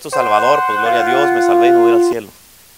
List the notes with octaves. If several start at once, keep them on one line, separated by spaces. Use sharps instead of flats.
C5 F#5
F4